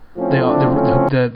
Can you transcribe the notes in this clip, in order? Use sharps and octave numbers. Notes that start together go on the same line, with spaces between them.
A2 F3 A3 C4 C#4
D4
C#4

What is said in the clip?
The the the